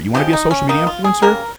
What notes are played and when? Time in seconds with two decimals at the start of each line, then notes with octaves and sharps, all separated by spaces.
0.14 C#3 F3 G#3 G4
0.33 D#4
0.51 C#4
0.69 D#3 A#3 D#4
0.87 F4
1.04 G#4
1.22 C#3 G3 A#3 A#4